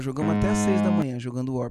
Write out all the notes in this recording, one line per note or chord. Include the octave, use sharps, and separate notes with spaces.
G#2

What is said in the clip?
Jogamos até às 6 da manhã jogando War.